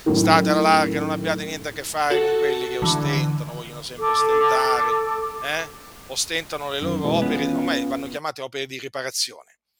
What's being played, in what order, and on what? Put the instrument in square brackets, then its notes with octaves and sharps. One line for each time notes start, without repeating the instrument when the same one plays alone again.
[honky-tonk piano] F#2 A2 D#3
[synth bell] F#4 A4
D3 E3
[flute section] A4 D6
[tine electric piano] F#2 D#3
B2 E3 G#3
[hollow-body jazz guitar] B3 F4 [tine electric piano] C#4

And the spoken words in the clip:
state alla larga, non abbiate niente a che fare con quelli che ostentano, vogliono sempre ostentare, eh? ostentano le loro opere, ormai vanno chiamate opere di riparazione